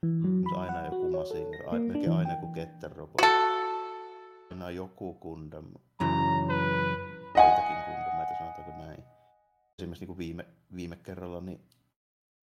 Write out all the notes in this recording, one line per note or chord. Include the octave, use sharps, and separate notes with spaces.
E3
F#3
B5
F#5
F#4
C#5
A4
A#6
A#3
D4
E3
G5
F#4 A4
F#2 C#3 E3 A#5
B4
D#5 F#5 G#5